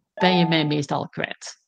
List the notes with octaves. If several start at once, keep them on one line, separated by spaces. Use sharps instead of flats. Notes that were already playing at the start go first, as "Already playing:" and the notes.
A4 D#5 F#5 A5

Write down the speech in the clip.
ben je mij meestal kwijt.